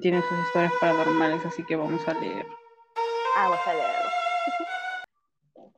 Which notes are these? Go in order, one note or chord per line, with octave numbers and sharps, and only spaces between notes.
B4
A#4
A#4
C5
F5
F#5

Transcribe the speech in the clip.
tiene sus historias paranormales, así que vamos a leer. Vamos a leerlo.